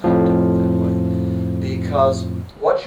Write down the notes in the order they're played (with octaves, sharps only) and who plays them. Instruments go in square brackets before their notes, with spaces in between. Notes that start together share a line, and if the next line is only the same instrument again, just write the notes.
[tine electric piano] F2 A2 F3